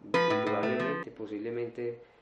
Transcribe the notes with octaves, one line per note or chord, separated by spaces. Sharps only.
F3 B4
A2
A2
A3
F3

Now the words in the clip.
indudablemente, posiblemente